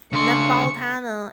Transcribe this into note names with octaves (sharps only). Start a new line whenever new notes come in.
C#3 A3 D4 C6 C#6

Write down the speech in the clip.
那包它呢？